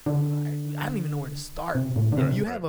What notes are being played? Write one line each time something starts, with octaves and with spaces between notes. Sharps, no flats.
D3
C3
A2
D3
C3